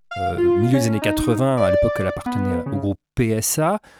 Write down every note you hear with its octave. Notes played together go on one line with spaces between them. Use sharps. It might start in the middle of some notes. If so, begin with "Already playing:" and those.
F5
F4
C#4
D#4
D5
B3
C#3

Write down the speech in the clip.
euh, milieu des années 80. À l'époque, elle appartenait au groupe PSA.